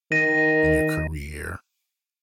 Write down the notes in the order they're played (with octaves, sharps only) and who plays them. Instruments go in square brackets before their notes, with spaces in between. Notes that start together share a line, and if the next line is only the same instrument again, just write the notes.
[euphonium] D#3 [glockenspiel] A#6 D#7